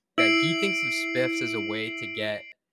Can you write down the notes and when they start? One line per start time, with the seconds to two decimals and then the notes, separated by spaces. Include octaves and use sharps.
0.18 E4 C7 D7 F#7